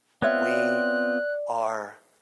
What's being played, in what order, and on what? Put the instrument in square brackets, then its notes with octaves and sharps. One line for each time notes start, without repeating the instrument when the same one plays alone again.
[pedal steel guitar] B3 C4 F4 [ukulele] C#5 E5 [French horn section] D5 [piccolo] F#6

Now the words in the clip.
we are